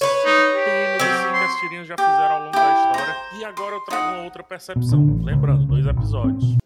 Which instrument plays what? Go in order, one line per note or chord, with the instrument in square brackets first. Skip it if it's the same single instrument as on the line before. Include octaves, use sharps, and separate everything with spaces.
[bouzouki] B4 C#5
[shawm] D#4
G4
[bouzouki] F#3 C4
[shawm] C6
[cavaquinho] G4
E4 G4
C5 A#5
C6
D#4 F#5
[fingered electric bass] B2
D3
A1
C#2
C#3
C#2
B1
G#1
C4
B2